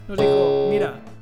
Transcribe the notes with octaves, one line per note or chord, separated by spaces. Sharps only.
C#2